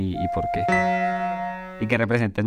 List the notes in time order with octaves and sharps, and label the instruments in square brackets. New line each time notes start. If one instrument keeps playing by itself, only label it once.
[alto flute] F5
[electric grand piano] F#3 B6